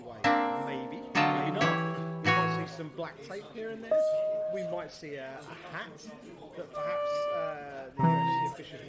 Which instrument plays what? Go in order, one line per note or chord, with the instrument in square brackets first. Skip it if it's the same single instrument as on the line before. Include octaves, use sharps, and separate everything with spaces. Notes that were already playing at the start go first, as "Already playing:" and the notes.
[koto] A#3 C4 D4 E5
D3 F#3 F4 D#5 G5 A5
E3 E4 G4 C#5
A2 E3 F#4 C#5 G#5
[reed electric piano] D#5
[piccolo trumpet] D5
[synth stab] C3 E3 [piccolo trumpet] A#5